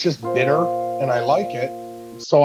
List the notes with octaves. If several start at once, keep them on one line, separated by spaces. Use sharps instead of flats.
A#2 F4 C5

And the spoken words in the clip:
just bitter and I like it. So